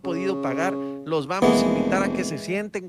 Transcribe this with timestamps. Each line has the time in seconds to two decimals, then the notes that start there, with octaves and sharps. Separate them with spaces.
0.05 C#3
1.42 F1 E3 G#3 A#3 B3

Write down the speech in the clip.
podido pagar, los vamos a invitar a que se sienten